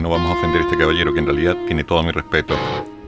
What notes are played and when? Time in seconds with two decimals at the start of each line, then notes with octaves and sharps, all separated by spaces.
0.15 F4
2.50 F#4 A4 B4 C5 G#5